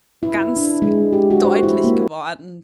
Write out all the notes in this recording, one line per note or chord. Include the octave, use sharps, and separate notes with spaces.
E4
E4
D4
G#3
G4
F#4
C5
E4
A#3